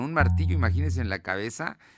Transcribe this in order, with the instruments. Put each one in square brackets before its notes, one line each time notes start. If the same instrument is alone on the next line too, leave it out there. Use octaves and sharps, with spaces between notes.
[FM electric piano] F2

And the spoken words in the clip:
un martillo, imagínense en la cabeza,